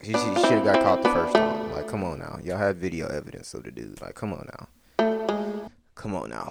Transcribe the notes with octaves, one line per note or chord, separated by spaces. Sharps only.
B3 D4
F4
C4 E4
C4 E4
B3 D4
A3
A3
G#3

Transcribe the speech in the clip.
He should have got caught the first time. Like, come on now, y'all have video evidence of the dude. Like, come on now, come on now.